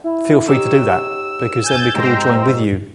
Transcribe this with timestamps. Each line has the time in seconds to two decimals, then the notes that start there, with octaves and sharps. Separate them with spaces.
0.04 E4
0.48 D#4 G4 C#5 E6
1.64 G#5 G6 A6
1.95 G#2 C5 G5 A#5